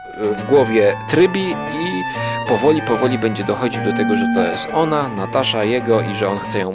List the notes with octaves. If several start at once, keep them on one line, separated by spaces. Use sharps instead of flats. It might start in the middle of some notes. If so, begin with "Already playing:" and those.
Already playing: F#5
G2
A2
A2 G5
A5
A#2
C3
C3
D2 D3
D#2 D#3
C3
A#2 A#5
A2 A5
G2
A2
A2 G5
D3
C3
A#2
A2 F#5
C3 G5
A#2 A#3 G5
F#2 F#3
D#2 D#3
D2 D3 G5
C3 A5
A#2
A2
G2 G5
A2
A#2
A2
G2 A#5
A2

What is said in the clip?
w głowie trybi i powoli, powoli będzie dochodził do tego, że to jest ona, Natasza, jego i że on chce ją